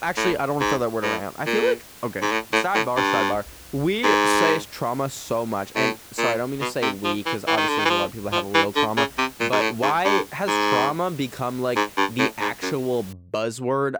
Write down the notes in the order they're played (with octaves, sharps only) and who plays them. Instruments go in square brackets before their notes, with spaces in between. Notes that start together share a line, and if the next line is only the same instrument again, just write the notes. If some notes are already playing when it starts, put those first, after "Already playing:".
[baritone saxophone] A2
G#2
A2
A#2
G#2
A2
A2
A2
G2
G#2
A2
A#2
B2
C3
F3
E3
E3
D#3
D3
D#3
E3
F3
F3
E3
D3
C#3
C3
A#2
G#2
A2
G#2
G2
G#2
G#2
G2
A2
G#2
F#2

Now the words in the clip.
Actually, I don't want to throw that word around. I feel like okay, sidebar, sidebar. We say trauma so much, and sorry, I don't mean to say we because obviously there's a lot of people that have real trauma. But why has trauma become like the actual buzzword